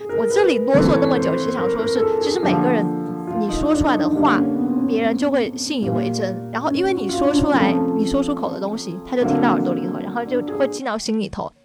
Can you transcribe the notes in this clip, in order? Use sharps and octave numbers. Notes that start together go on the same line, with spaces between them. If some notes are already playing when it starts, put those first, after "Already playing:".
Already playing: G#4
A#4
B4
C3 E3 A3 C5
C#5
C5
C5
A#4
A#4
A4
G#4
G#4
D3 F3 A#3 G4
F4
D#4
D4
D#4
D4
D#4
D3 G3 A#3 D4
C#4
B3
C4
C#4
C4
A#2 G3 A#3
C#4
F#4
F4
D4
C#4
C3 F3 A3 C#4
D3 F#3 A#3 C4
D4
G#4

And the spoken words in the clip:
我这里啰嗦那么久，其实想说是，其实每个人你说出来的话，别人就会信以为真。然后因为你说出来，你说出口的东西，他就听到耳朵里头，然后就会进到心里头。